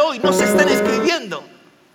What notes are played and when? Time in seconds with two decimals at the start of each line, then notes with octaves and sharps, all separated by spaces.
0.24 F#3
0.39 G#3
0.54 F#3
0.70 G#3
0.85 A3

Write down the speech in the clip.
hoy no se estén escribiendo